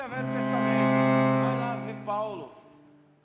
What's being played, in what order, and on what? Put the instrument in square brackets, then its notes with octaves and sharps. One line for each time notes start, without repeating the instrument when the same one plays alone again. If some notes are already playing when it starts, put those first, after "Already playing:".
[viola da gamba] C3 G#3